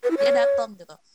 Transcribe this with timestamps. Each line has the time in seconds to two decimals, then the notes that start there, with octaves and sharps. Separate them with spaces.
0.03 B4
0.10 E4
0.17 C#5